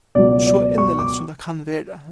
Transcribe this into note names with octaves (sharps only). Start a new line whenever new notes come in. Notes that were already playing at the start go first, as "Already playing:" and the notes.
C#2 B2 F#3 D5
D5
C#6
D6